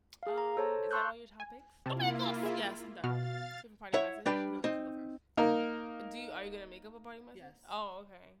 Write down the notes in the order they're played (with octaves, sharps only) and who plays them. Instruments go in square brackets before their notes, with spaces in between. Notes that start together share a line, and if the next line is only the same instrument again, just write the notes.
[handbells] G#4 F5
A#5
A4 C5 C#5 A5
A5 C6 C#6 E6 F#6 G6
[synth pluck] G#5
[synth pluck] C3 A5 [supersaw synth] A#3 E4 F4
[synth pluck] G#4 E5
[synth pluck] B2 F#4 F6 [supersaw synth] F5 A6
[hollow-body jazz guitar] E4 C#5 E5 F#5
G3 D4 G4 B4 D5 G5
C4 D#4
[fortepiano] A#3 D#4 A#4